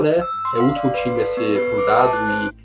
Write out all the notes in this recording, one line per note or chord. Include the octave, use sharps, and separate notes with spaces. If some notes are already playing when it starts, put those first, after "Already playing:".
E6
C6
F5
D5
B4
A4
B3
B4
D6
A5
F#6
C5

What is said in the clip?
né? É o último time a ser fundado e